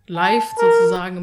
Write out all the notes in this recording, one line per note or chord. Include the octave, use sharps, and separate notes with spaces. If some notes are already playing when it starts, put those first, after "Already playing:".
A5
A#4